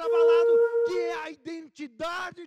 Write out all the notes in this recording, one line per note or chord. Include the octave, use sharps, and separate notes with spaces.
A#4